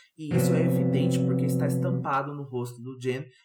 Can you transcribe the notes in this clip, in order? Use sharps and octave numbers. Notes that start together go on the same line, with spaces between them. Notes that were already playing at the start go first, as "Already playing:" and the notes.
C3 F3 F#3 B3 C4